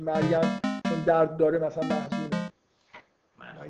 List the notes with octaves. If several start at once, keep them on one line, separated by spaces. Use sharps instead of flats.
G3
C#3 F3
G3 A#3
G#3 C4
G3 A#3
C4
G3 A#3
G3 A#3
F3 G#3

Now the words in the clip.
مریم چون درد داره مثلا محزونه.